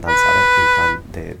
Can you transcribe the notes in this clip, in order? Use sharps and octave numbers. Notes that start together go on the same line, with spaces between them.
B4